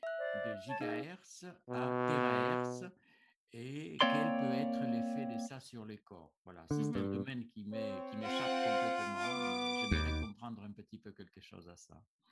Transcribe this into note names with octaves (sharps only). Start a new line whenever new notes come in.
E5 F#6
C5 D5
C#5 A5
D#4 G#4 D#5 F5
B2
A#3 C4 C#5 D5 C6
D3
G2
C4 C#5
C4 F4 C5 F5 F#5
B3 D6
D#2 B3 D#4